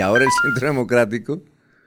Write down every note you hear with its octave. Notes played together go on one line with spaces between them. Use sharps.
G6
B5
F6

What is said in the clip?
ahora el Centro Democrático,